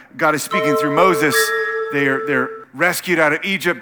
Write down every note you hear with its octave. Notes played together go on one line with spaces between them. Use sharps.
A4 D#5 C6 E6
D6 G#6 A#6
A4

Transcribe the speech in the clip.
God is speaking through Moses. They're, they're rescued out of Egypt.